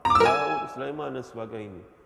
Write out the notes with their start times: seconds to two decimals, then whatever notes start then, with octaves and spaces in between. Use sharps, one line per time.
0.05 A#5
0.10 D6
0.15 E6
0.20 A#4
0.25 G#5